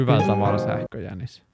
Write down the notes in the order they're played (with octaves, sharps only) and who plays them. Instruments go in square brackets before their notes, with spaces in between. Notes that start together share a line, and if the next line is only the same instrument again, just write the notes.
[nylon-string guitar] G3 G#5
[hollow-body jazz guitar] B2 D#3 F3